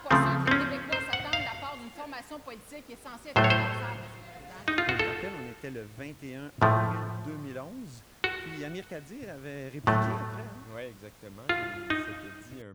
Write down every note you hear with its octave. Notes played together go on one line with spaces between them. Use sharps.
C#3 F3 A3 C4
C4
C#4
C5
F#5
F5
A2 F#3 A3 C5
C#5
C5
D#4
F4
F#4
A4
A2 F3 A3
F#4
A2 F#3 A3
F4
D#4